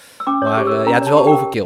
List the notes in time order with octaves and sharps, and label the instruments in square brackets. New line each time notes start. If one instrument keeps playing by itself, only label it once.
[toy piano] E6
C#4 D6
C#5 D6
G4
A#4 E6
C#4 A#5
C#5
A5
G4
A#4 G5